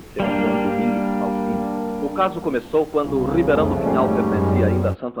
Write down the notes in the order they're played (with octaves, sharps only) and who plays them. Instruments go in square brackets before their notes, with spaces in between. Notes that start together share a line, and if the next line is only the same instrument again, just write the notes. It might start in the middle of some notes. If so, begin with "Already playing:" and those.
[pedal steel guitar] G3 A#3 D4
[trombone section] C2 C#3
[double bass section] F2 A3
[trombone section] G#2 G3 C#4
[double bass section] F#2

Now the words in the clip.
de Sebastião Domingues Faustino. O caso começou quando o Ribeirão do Pinhal pertencia ainda a Santo